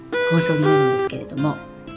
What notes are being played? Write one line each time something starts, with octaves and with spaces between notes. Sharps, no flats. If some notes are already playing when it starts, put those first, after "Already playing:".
B4
G4